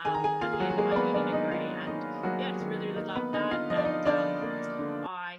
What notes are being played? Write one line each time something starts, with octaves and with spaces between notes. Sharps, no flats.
D#3 G#4 G#5
A#5
G#4 G#5
A#3 F4 F5
G#4
F#3 F#4
F#4
G#3 A#3 G#4
D5
B3 B4
D#3 D4 D5
D#4 D#5
D#3 F4 F5
A#3 D#4 D#5
F#3 A#3 F#4
D#3
A#3 D#4
B3 B4
D3 D#4 D#5
F4 F5
F3 D#5
D5
D#4 D#5
D3 D4 D5
A#3
D3